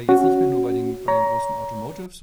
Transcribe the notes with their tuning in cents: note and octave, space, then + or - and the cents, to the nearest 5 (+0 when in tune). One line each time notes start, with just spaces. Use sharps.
C#4 +0 F#4 +0
C#5 +30 A#5 +10